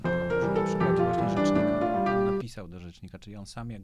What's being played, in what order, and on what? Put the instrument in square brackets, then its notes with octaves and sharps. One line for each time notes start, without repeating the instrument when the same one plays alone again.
[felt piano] F2 C5
A#4
E3 G3
A4
F2 G4
F4
E3 G3
D4
A2 D4
F4
G3
G4